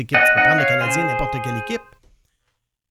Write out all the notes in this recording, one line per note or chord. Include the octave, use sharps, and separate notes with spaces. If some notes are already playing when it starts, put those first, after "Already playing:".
D#5 F#5
C4 D#4 D#5 F#5
C#5 F5
C#3 G#4 C5